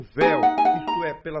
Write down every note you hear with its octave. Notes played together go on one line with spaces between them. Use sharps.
D#4 G#4 G#5
F#5
G#5
F#5
A#5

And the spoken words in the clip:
véu, isto é, pela